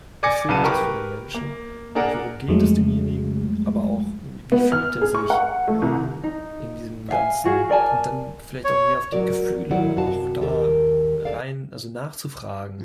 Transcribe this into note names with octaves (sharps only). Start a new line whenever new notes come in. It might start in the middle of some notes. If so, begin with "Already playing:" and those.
D5 G#5 D6 G#6 A#6 C#7
C2 C#3 F#3 B4 A5 D#7
G4 A#4 B4 C#6
A#3
A#3 D4 G#4 A#4 F#5
F2 F#3 G#3 A3
B3
F6
G#4
C#6
F#5
A3
C2
D#4
E5 F5 G#5
F4 F#4 G#4 F5
A#4 D5 G#5 A5
C#5
G#2 F#3 F#4 A#4 D5
D#3 F#3 E4 C5 D5 F#5
F#2 C3 F#4 F5 A5
D#2 G4 A4 A#4
D#2 A#2 A4 D5 F5